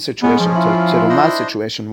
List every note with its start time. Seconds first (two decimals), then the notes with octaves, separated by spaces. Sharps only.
0.23 G#3 B3 C#4
0.40 F3 G#4 C5
0.55 E4 F4
1.09 D4 C5 D#5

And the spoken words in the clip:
situation to Teruma situation.